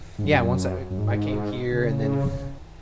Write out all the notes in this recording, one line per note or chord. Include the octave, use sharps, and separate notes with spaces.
G#2
F#2
F#2
G#2
C#3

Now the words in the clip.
yeah, once I, I came here and then